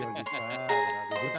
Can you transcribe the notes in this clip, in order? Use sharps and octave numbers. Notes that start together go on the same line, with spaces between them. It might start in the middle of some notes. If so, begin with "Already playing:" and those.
Already playing: G#4 C#6
C#5 C6
G#4 A#5
C5 D#5